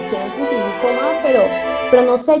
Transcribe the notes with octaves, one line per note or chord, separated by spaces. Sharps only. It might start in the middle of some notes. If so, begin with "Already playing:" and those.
Already playing: C4 F#4 A4
A3 E4 G4 B4
C5
C4 E4 A4 E5
D5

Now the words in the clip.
hicieron sentir incómoda, pero, pero no sé,